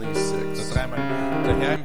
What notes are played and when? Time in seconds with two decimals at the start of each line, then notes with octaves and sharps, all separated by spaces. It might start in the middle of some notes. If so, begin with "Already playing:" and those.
0.04 D#3
0.15 G3
0.97 C#3
1.09 C3
1.20 C#3
1.32 D#3
1.44 G3